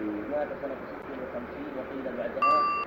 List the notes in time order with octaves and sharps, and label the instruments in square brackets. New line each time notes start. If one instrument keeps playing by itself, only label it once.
[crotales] D6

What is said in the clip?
مات سنة 56 وقيل بعدها